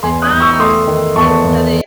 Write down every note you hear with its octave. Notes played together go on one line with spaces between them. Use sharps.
E2 G#5 C6
D#6 F#6
E2
C#6 E6
A3 C6 D#6
D#3
E2 A5 C#6
E2